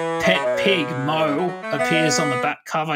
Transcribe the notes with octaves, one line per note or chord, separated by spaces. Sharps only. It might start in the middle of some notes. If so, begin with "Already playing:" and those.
Already playing: E3
D#3 E5
C#3
B2 D#5
C#5
A2 D#5
G#2
E3
F#3
A3
B3 E5
D#5